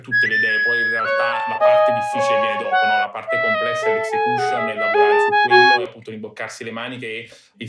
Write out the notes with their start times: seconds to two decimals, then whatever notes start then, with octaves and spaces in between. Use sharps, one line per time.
0.12 G#6
0.26 B6
0.30 A6
0.49 G#6
0.99 E6
1.04 C#5 F#6
1.33 A5
1.60 D#5 G#5
2.16 C#5
2.71 F#5
3.27 E5
3.55 D#5
3.83 A4 E5
4.11 G#5
4.38 G#4 F#5
4.57 E5
4.76 E5
4.94 G#4 G#5
5.12 A5
5.31 G#5
5.50 F#4 G#5